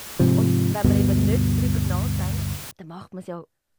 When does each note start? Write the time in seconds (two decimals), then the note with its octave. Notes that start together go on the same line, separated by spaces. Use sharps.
0.19 G#2 C3 F3
0.84 D2 G2 B2